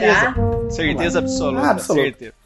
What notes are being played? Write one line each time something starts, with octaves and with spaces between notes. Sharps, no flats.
A#2
G2 A#3
A#2
A#2
A2
G2 C4
F#2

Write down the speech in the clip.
certeza. Certeza absoluta. Ah, absoluta. Certeza.